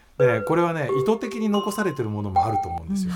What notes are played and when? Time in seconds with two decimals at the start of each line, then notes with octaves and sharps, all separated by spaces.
0.20 B4
0.89 G4
1.54 C6
2.36 G5